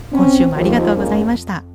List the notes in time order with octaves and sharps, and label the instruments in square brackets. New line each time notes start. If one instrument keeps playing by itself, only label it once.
[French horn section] C4 C#4
D#2 F3
G#2 A#3 C#4 G#4